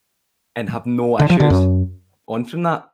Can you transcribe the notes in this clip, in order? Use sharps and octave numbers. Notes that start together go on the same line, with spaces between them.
D3
F3
D3
F#2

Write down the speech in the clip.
and have no issues on from that.